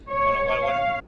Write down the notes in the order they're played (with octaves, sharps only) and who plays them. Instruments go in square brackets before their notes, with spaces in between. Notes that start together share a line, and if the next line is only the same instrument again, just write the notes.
[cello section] C#5
F5